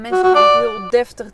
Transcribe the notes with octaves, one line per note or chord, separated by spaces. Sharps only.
F#4
F#4
D5